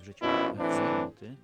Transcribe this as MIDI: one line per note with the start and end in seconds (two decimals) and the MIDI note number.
0.22 0.49 34
0.22 0.49 47
0.22 0.49 61
0.22 0.49 64
0.58 1.04 45
0.58 1.04 52
0.58 1.04 60
0.58 1.04 62